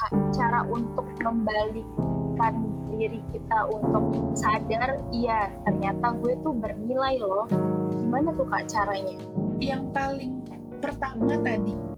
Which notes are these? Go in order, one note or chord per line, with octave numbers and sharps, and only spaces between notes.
D2 D3 G3
E2 C3 E3 G#3
E1 D#2 C#3 F3 A3
F#2 D#3 F#3 A#3
G#2 D#3 F#3
A#1 G#2 D#3 F#3
A2 F3 A#3 D4